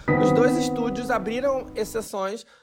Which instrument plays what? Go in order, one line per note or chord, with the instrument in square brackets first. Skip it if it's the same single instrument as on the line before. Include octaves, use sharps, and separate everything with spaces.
[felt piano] D#3 B3 C4 D#6 B6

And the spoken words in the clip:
os dois estúdios abriram exceções